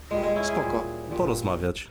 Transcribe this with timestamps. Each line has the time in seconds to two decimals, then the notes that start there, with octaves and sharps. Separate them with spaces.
0.10 A#2 G3 G#3
0.23 G#3
0.35 C#4 E4
0.48 E4 G#4
0.60 A#2 G3
1.11 A#2 G3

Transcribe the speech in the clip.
Spoko. Porozmawiać.